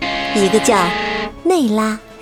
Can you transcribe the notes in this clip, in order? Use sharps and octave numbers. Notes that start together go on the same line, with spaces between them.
C#4 F4
A3 G#4